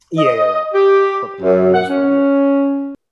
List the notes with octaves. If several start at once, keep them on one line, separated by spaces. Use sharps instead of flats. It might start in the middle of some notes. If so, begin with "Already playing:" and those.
D#5
G4
F#2
F#5
C#4